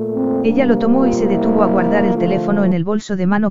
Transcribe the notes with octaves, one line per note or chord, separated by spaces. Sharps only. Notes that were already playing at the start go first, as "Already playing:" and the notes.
Already playing: A#2 A3
C4
C3 G3 A#3 D4
F4
E4
D3 F3 A3 F4